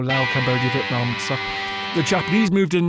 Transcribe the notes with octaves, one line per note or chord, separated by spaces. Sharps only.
G4 B4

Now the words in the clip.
Lao, Cambodia, Vietnam stuff. The Japanese moved in